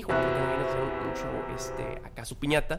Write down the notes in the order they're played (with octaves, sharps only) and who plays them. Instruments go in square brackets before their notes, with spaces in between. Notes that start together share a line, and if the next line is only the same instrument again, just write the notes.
[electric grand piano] E2 C3 F#4 B4 E5 F#6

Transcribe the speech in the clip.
hijo, ¿por qué no vienes a hacer un, un show este, acá a su piñata?